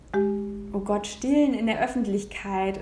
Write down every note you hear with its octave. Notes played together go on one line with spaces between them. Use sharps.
G#3 G4